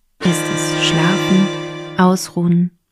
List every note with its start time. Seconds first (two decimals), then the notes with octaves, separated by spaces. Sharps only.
0.20 D#3 F3 D5 B5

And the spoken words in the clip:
Ist es Schlafen, Ausruhen,